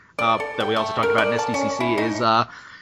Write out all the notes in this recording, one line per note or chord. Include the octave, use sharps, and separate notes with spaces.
D5
A4
G5
A3
A#4
D5
A5
C#4
E4
D#4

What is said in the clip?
Uh, that we also talked about in SDCC is uh,